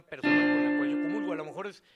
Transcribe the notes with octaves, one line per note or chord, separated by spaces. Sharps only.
D4 F4 C5